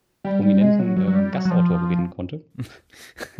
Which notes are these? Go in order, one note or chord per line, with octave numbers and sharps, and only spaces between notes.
G3
G3
G#3
F#3
F#3
F#3
G3
F#3
F#3
F3